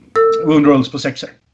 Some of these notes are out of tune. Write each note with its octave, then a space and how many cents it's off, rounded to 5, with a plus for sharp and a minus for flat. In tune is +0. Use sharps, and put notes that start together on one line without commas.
A4 +45 E6 +0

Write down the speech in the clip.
wound rolls på sexer.